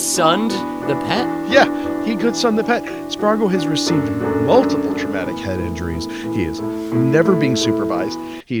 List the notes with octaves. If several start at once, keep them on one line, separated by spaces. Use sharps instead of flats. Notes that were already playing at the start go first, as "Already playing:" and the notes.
Already playing: E3 B3 D4 F#4
E3 B3 D4 F#4
E3 B3 D4 F#4
E3 B3 D4 F#4
E2 E3 D4 F#4
E2 E3 D4 F#4
E2 E3 D4 F#4
E2 E3 D4 F#4
E3 D4 F#4
E3 D4 F#4
E3 D4 F#4
E3 D4 F#4
F#2 D3 A3 D4 F#4
F#2 D3 A3 D4 F#4
F#2 D3 A3 D4 F#4
F#2 D3 A3 D4 F#4
A2 E3 B3
A2 E3 B3
A2 E3 B3
A2 E3 B3
A2 A3 E4
A2 A3 E4
A2 A3 E4
A2 A3 E4
E3 B3 F#4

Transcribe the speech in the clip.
sunned the pet? Yeah, he good son the pet. Sprago has received multiple traumatic head injuries. He is never being supervised. He